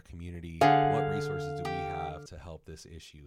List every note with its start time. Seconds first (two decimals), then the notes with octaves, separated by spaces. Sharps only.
0.61 D3 G#4 F5 F#5
1.65 G4